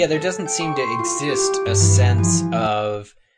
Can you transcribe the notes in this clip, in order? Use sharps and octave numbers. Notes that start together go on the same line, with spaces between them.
A4
G5
C#6
C6
F4
G4
G2
E3
G#5
F3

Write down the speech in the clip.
Yeah, there doesn't seem to exist a sense of